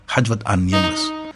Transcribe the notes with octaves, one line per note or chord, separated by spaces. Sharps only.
D#4